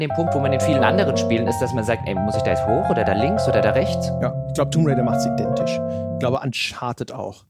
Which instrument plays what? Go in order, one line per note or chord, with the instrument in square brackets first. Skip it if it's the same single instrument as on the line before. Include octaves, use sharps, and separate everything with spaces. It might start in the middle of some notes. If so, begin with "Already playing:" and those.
[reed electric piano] G2 E5 G5
G2 C#5 F5
G2 C5 E5
G2 C5 E5
E5
A#3 A#4 C#5
F3
A#3 A#4 C#5
G2
E2 G5 A#5
E3
E2
C3
E2 E5 G5
C3 C5 E5
E2 E5 G5
E2 F5 G#5
F3 F5 G#5
F2 E5 G5
F2 C#5 F5
C3 C5 E5
C#5
C3 C5 E5
F2
F3
C3
C#3
C#2
C#3
A#3
A#3 F5
E5
A#3 C#5 F5
A#3
A#4
A#3 C5
C#5
E3 C5 E5
G2
G2
E3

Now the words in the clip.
dem Punkt, wo man in vielen anderen Spielen ist, dass man sagt, ey, muss ich da jetzt hoch oder da links oder da rechts? Ja, ich glaube, Tomb Raider macht es identisch. Ich glaube, Uncharted auch.